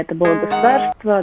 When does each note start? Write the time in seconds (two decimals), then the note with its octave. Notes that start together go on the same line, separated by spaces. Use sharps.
0.25 G#3
0.50 D#3 F#5